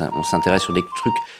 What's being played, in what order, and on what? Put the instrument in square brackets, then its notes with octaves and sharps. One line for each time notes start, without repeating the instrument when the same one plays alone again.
[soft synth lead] A#5
D6
D6
C6
A#5